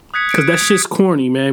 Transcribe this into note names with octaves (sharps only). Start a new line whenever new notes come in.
D#6 F#6 G#6 B6 C#7
F#6 C#7 D7
G#6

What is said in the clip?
because that shit's corny, man.